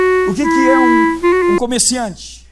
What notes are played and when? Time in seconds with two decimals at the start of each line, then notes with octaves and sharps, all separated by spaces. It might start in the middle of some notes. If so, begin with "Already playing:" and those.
Already playing: F#4
0.42 E4
1.23 F4
1.32 F#4
1.42 F4